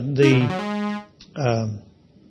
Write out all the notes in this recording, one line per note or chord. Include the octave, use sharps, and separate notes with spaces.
D#4
B2
D3
F#3
G#3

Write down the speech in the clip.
the um,